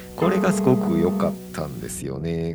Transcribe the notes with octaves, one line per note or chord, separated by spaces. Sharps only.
G3 A3 A#3 G#4 A4